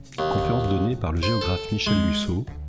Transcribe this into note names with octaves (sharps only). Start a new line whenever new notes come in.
D#2
C5
A4
G#3